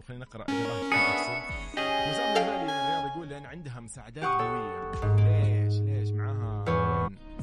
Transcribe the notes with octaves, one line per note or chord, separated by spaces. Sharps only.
C#4 A#4
B3 D4 G#4 E5 C#6 C#7
C#4 G4 G#4 D#5
A4 F5 G5
G#5
G4 F#5 C#6 D#6
A4 C#5
G#2
E2 C#5